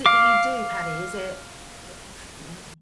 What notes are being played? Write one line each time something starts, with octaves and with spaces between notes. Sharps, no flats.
F5 D6